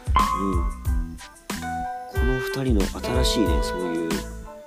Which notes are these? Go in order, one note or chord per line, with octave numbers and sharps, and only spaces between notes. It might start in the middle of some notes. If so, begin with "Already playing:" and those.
C6 C#6 D#6
F#5
G4
A3 B4